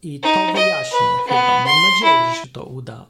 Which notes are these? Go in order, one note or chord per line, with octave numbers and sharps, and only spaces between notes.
D#4
D#5
B4
B3
C6
E4